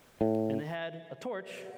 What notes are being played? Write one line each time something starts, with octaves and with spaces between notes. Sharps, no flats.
A2